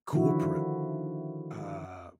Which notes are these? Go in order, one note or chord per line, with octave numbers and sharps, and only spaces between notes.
D3 D#3 F3 E4 F#4